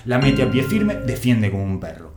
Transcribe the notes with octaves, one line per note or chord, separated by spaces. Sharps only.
G#1 C#3 C5 F6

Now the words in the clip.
La mete a pie firme, defiende como un perro.